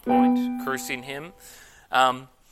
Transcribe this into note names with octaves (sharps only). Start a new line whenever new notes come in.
B3 G5